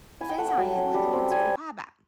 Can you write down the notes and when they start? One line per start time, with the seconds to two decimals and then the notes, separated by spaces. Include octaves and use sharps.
0.21 E4 G#5
0.29 G5
0.38 A3 F#5
0.48 G5
0.57 F#3
0.76 C#4
0.94 G3
1.13 C4
1.31 G3 G#5